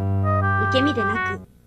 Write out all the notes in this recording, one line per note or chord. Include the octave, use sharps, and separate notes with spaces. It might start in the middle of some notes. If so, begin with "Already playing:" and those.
Already playing: G2
D#5
G4
F#2 G4
F#4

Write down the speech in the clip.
受け身でなく、